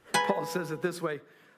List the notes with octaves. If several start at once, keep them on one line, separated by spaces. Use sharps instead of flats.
B4 G#5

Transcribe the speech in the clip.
Paul says it this way